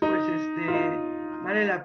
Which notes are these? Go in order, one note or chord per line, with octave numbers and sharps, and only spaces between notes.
D#4
F4
D#4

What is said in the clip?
pues, este, vale la